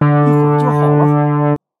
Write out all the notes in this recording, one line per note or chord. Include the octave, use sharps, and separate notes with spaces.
D3